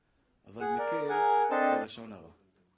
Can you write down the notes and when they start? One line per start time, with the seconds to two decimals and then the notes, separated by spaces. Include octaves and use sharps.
0.60 G#4 F#5
0.78 A#4 D5
1.09 G#4 A#4 F#5 G#5
1.51 C4 D4 A4 C5 D#5 A5